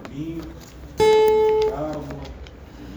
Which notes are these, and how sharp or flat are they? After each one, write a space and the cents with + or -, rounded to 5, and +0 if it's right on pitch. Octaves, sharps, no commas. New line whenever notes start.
A4 -30